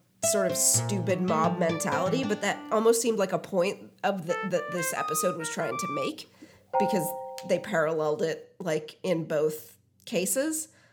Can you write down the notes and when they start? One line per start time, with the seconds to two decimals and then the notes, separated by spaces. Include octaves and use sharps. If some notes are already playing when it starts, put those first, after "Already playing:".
0.23 E5
0.49 C4
0.74 A#2
1.09 F#3
1.28 A3
1.44 F3
1.69 D5
1.92 C4
2.06 E3
2.23 D4
4.29 A4
4.56 D5
4.77 C5
4.97 D#6
5.40 A#4
5.58 F4
5.72 D6
6.74 C5 G5 A#5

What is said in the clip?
sort of stupid mob mentality, but that almost seemed like a point of the, that this episode was trying to make because they paralleled it like in both cases